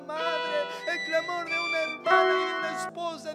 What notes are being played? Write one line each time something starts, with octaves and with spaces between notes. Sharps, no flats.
B4 E5
B6
D6 D7
F#4 E5 C6